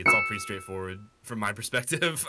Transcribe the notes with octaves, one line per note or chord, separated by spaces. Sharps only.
E6 C#7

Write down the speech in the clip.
It's all pretty straightforward from my perspective.